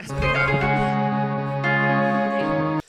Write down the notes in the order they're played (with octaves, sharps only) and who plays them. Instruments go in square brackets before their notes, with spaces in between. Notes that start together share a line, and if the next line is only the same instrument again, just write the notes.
[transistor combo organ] C#3
[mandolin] C5 D#5
[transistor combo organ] C#3 [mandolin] C#5 F5
[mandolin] G#4
[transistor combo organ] G#3 [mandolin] F#4
[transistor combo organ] C#3
C#3
C#3
[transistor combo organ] G#3 [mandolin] F4
[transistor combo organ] C#4
C#4
D#3